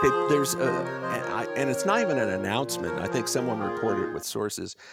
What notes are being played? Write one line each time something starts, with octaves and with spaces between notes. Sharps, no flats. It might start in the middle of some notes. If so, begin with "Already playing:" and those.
Already playing: G#4 C5
F3
F3
F3
C3 C5 D#5
C3 A#4 C#5
F3 C5 D#5
F3 A#4 C#5
D#3
C3
D#3
D#3
A#2
A#2
A#2
F3
C5
F3 A#4 C#5
F3 A#4
G#4 C5
A#2
G4 A#4
F3
G4
A#2 F4 G#4
A#2 A#4
F4 G#4
A#2
D#4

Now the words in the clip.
They, there's a, and, I, and it's not even an announcement. I think someone reported it with sources